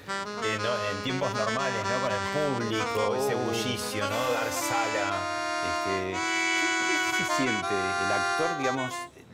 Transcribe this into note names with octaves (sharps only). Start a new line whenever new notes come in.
G3
G#3
A#3
A3
G#3
F#3
G3
G#3
A3
G3
G3
G3
G#3
A3
B3
A#3
A#3
G#3
B3
C4
C#4
C4 D4
F4
D4 E4
D#4 F4
E4 F#4
E4 F#4
D#4 F4
E4 F#4
F4 G4
G4
F#4
F4